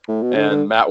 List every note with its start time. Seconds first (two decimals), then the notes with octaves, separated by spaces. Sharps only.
0.08 A2
0.22 B2
0.35 D3
0.50 D3